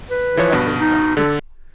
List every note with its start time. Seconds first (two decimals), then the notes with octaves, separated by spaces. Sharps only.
0.11 B4
0.37 E3 F3 C#5
0.52 G2 B2
0.80 D#4
1.17 D3 A4